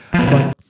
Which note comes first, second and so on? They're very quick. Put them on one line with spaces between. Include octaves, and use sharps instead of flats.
F3 B3 A#2 C#3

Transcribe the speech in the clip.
But